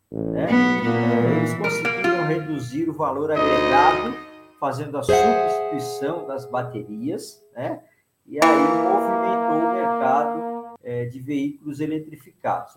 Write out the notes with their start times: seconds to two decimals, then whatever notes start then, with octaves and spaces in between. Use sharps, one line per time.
0.12 A1
0.49 B1 B3
0.82 A#2 A#3 B3
1.23 E3
1.64 A#4
1.85 A#3
2.04 F4
3.36 D2 D#4 D#5
5.09 G#4 C5 D#5 E5 F#5
8.42 E3 A#3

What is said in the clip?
né? É, eles conseguiram reduzir o valor agregado, fazendo a substituição das baterias, né? E aí movimentou o mercado é, de veículos eletrificados.